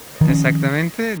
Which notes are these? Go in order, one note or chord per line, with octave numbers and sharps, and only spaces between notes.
D#3 F3 C#4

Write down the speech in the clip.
exactamente.